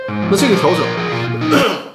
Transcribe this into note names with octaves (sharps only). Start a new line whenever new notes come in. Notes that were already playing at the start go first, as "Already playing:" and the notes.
Already playing: C5
G#2
F3
F3 A#4
A#2 C5
A#2 A#4
F3
F3 G#4
A#2 F4
A#2
F3 D#4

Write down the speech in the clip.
那这个调整